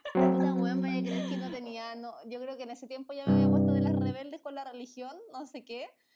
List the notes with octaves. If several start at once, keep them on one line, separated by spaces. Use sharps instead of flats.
F#3 C4
C2 G2